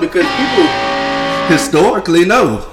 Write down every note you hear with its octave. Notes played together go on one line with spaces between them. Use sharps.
C#4 G4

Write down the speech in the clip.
Because people, Historically, no.